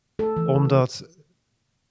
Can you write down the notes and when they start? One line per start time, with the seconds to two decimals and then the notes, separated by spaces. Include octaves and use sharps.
0.19 A3 A4
0.37 E3
0.55 C#3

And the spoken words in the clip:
Omdat,